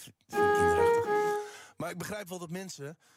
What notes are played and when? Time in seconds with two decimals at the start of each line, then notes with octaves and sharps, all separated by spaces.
0.35 G#4
0.78 A#4
1.07 G#4